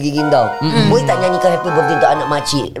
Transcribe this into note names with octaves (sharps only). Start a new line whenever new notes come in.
A#4 B4 F5 F#5
A#5
F#4 B4 D#5 C6
F#4 A4 G5 G#5
A5 C6 D#6